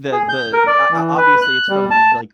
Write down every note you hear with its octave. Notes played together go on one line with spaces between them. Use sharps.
G#4
G6
A#4
D5
E3
B4
F#6
G3
A5